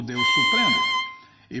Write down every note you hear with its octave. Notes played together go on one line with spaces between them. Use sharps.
C6